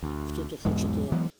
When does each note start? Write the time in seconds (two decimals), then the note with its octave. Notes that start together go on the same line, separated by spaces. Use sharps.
0.03 D2
0.65 B1 E2 G#2 G#3
1.12 E3 F#3 G#3 B3